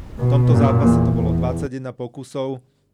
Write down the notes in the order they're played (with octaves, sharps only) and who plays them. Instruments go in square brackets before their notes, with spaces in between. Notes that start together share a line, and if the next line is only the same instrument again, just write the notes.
[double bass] B2
[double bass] F#2 [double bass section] A#2
[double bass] E2
E2